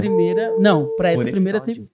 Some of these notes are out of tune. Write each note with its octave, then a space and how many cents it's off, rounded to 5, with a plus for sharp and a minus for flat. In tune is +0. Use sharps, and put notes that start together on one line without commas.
A4 +30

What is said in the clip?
primeira. Não, pra esta Por primeira. te- episódio.